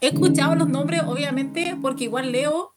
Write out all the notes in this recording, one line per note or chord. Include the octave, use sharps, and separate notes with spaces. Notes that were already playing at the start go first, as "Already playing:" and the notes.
D3 E3 G#3 C#4 D#4